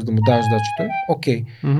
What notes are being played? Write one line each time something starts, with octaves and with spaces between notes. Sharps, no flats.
A#5
G#5
E5
G5